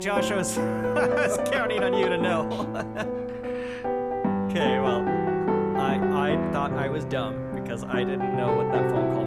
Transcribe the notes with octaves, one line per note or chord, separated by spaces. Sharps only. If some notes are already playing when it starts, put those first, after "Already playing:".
Already playing: F#3
A2 C5
A2 B4
B4
B3
D5
B3 D5
B4
B3
A4
A2
A2
B3
B3
B3 G4
G4
G2
A4
G2 G4
F#4
E3 G4
F#4
G2 A4
G4
G2
F#4
E2 E4
C3
C4
G3
G3 F#4
G4
C3
A4
G4
C3 F#4
E4